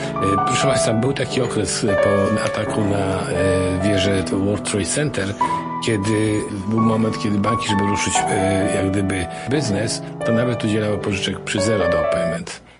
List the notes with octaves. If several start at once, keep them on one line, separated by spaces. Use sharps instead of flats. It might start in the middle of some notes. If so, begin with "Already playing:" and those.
Already playing: D2 C#3 E3
D6
F#5
E5
G2 D3
D5
C#5
C#2 C#3 E3
D5
E5
E2 B2
E2 B2 B5
E2 D3 C#6
C#6
A5
G2 E3 F#5
E5
D5
C#2 C#3 E3
D5
G2 D3
C#5
D5
E5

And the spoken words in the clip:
Y, proszę Państwa, był taki okres po ataku na wieżę World Trade Center, kiedy był moment, kiedy banki, żeby ruszyć jak gdyby biznes, to nawet udzielały pożyczek przy zero down payment.